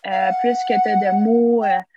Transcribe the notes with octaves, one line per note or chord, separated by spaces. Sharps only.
F5
F#5
G5